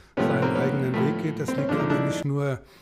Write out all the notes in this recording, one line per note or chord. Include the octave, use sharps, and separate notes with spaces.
C3 F3 A3 B3 C#4
B3 C#4
A#3 C4
B3 C#4
A2 F3 A3
C4
C#4
D3 F3 G#3 D4
D#4
D4 E4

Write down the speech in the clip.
seinen eigenen Weg geht. Das liegt aber nicht nur